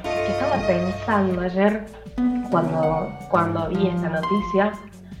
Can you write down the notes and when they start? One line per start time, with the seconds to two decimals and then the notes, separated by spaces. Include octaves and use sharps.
0.04 G2 A3 F4 D#5
2.18 B3
2.52 C#2
2.83 F#5
3.34 G#2
3.75 F3
4.23 C6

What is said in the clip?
que estaba pensando ayer cuando, cuando vi esta noticia.